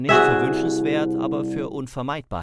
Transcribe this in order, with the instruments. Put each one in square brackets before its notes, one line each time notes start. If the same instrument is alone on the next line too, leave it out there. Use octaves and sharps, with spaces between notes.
[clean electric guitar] C2 [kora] F#4 G#4 E5